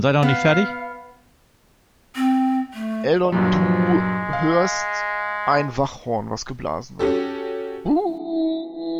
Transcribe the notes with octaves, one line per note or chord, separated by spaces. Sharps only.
B3 F5
C4
A3
G2 A#2 F#3 G#3
F5
C#4 F#4 G4 A4